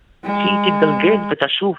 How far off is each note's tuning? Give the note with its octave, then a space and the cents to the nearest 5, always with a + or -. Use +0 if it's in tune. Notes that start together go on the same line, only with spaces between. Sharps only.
G#3 -30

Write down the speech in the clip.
שהיא תתגלגל ותשוב